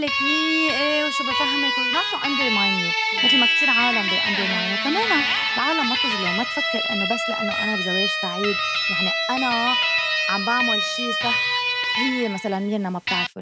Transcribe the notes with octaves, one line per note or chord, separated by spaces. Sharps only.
C#5
C#5
B4
G#4
C#5
A4
E4
F#4
E4
E4
D#4
A3
B3
C#4
A4
A4
B4
D#5
E5
D#5
E5
D#5
E5
D#5
D#5
B4
E5
D#5
D#5
B4
B4
A4
B3